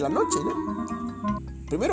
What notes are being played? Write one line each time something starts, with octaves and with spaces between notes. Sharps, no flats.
D#4
E4
F#4
E4
D#4
G#3
A#3
A#3
G#3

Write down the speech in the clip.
la noche, no? Primero